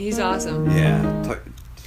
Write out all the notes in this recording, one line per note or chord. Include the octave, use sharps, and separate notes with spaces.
A#3
D#4
D#3
D#3
G#3
D#4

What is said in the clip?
He's awesome. Yeah, talk,